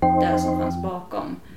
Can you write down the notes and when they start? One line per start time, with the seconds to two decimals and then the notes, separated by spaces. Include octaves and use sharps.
0.02 F2 D#4 C5 G5